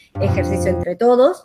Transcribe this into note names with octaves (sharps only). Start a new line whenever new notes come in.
G2
B2
F2